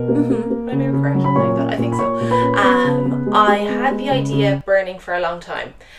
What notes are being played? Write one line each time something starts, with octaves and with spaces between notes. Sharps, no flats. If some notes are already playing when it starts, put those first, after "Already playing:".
Already playing: B2 A#4
A#3
A#3
A#3
C#3
C#3
F#3
B5
A#2 C#5 C#6
C#4
A#2
B5
A#2 C#5 C#6
A#2
B4 B5
C#4
B3 B4 B5
C#3
B3
G#3
G#3
B3
G#3
C#3
C#3